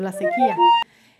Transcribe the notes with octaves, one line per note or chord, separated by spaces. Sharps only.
D5
F4 D#5
F5
C5 G5
A5
F4 A#5